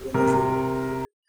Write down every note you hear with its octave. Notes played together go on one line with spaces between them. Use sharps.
C3 A#4